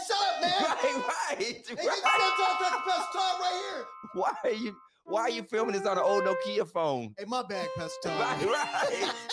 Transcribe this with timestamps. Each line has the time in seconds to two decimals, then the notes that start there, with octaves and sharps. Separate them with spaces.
0.20 D#5
0.77 B4
2.05 C6 D#6 E6 C#7 E7 F#7
5.08 E4
5.56 G4
6.05 C5
7.53 C5
8.06 D4 G4
8.52 F5
8.90 A#3